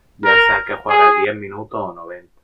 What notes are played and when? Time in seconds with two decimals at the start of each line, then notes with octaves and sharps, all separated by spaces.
0.24 A#4
0.89 G#4